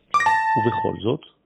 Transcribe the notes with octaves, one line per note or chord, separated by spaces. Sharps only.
D6
A#6
A5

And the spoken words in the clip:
ובכל זאת,